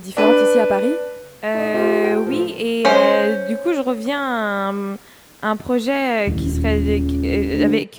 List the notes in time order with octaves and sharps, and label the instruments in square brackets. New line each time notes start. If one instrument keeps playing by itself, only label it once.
[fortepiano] D4 B4
D#4 D#5
[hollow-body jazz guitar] C4 F4 G4
[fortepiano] G5
F3 A3
[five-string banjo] C#4 C5
[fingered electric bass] D#1 [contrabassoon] A1
[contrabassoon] C#2
D2